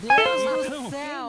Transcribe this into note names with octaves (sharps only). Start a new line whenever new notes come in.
G#5
A4
C5